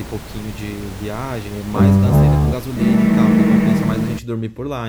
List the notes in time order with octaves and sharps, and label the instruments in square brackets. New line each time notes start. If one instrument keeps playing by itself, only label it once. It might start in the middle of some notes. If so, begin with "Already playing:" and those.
[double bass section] G2
D2
[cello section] D#3 E3 G3 A3